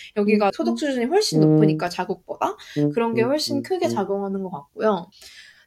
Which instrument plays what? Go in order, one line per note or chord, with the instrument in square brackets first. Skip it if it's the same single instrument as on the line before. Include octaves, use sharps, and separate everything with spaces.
[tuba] G#3
A#3
D#3
D3
B2
A#2
A#2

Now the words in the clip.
여기가 소득 수준이 훨씬 높으니까 자국보다 그런 게 훨씬 크게 작용하는 것 같고요.